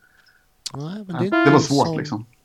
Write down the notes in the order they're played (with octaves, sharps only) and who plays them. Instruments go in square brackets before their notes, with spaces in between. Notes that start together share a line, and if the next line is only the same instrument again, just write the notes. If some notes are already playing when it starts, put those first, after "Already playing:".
[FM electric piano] E4 [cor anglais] F4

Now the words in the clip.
nej, men det, är det, var svårt så- liksom.